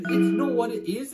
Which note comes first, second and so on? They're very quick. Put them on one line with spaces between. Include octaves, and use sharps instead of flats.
F#3 E4 G#4